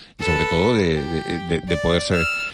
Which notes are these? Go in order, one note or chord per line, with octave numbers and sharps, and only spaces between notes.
A4 B4
G4
D5
E6 F6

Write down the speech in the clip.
y sobre todo de, de, poderse,